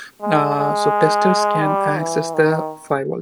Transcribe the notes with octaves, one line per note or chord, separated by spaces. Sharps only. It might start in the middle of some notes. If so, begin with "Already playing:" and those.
G#3
G#3
G3
E3
D#3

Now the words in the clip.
the uh, so testers can access the firewall.